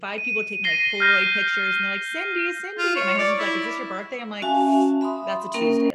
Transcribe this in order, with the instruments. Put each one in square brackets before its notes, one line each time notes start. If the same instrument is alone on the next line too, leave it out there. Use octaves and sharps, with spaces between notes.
[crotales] D#7
A#6 C7 D#7 G7
F6 G6 A#6
[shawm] F4
C#5
D5
E4
[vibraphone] C#4 F#4 E5 F5 G#5 A5
E5 B5 C6 D#6
A#3 C#4 A#4 G5